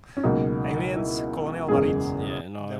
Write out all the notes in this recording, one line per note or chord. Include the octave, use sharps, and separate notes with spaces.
C#4
C#2 B2 F#3 A#3 D#4
E4
F#1 E2 C#3 G#3 G#4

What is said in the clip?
Aliens, Colonial Marines. Je, no, demo.